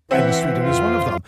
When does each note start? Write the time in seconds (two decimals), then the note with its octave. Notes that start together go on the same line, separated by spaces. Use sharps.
0.11 E3 C4 E5 F#5
0.63 F2 F4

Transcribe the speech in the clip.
And Sweden is one of them.